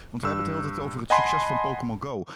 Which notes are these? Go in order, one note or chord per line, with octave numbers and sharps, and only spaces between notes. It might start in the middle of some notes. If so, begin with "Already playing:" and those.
G2 E6
D#5 F#5 G#5 A5 B5 C6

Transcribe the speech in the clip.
Want we hebben het de hele tijd over het succes van Pokémon Go.